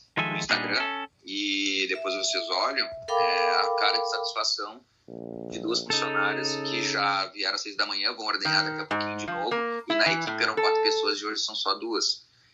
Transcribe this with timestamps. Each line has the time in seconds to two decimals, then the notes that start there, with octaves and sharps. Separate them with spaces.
0.17 D#3 F3 G#3 A4 E5 G#5
0.49 A#2 G3 B3 D4 D#4 G#4
0.77 C#4 A4
1.95 E5
3.08 A4 A#4 F5 G5 B5 D6
5.08 A#1
5.90 C#3 D#4 A4
8.45 D#3
8.91 G#2
9.28 F3
9.51 A#3
9.90 E4
10.06 E3
10.27 A2
10.57 A4